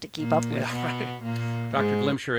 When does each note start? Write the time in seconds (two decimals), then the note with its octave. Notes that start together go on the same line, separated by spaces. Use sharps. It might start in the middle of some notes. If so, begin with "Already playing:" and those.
0.18 A#2 A#3
0.70 B2 B3
1.22 A#2 A#3
1.74 G#2 G#3